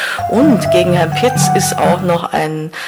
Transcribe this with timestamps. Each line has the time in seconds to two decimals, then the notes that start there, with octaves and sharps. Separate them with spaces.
0.19 G2 F5
0.35 E5
0.42 D3 F#3
0.50 D#5
0.65 G2 E5
0.88 D3 F#3
1.12 G2 F#5
1.28 G5
1.36 D3 F#3
1.43 F#5
1.58 G2 F#5
1.82 D3 F#3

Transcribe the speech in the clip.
Und gegen Herrn Pitz ist auch noch ein